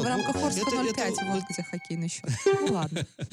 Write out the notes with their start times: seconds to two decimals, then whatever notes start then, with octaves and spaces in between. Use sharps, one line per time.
0.03 G#6
0.19 G#5
0.34 F#2
0.62 C6
1.18 G5
1.49 C#7
2.46 G4